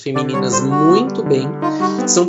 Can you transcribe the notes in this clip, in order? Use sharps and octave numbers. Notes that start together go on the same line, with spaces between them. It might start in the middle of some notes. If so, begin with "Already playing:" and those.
D3 D5
G3 C#5
G3 C5
D3 F#4
B3
G3
D3
D3
D#4 F4
G3 F#4
B3 C4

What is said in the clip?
femininas muito bem. são